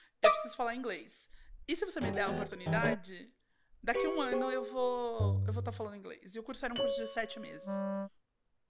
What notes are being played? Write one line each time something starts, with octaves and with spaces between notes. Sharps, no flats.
D#5 E5 D6 D#6
G2 B2 F#3 D4 D#4
G3 F#5
E2 F#3 G#3 B3 G4
B4
G2 E3 D#4
A#3 E4 G#4 B4 C#5 D5
G4 B4 C#6 C#7
G#4 C5 G5 C#6
G2
C#5 F#7
G3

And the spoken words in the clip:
eu preciso falar inglês. E se você me der a oportunidade, daqui a um ano eu vou eu vou estar tá falando inglês. E o curso era um curso de sete meses.